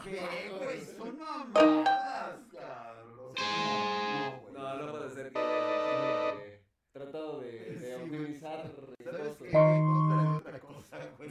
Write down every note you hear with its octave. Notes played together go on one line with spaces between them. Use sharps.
D#4 A#4 D#5
G5
G#4 C5
D#4 A4 B4 D5 D#5
D#3 D#4 C6 C#6